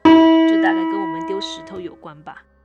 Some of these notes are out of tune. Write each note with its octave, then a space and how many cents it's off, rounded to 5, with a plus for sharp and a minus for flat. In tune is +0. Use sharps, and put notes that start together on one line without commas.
E4 -25